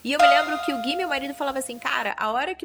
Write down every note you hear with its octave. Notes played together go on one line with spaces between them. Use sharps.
F5 D#6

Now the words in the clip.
E eu me lembro que o Gui, meu marido, falava assim: "Cara, a hora que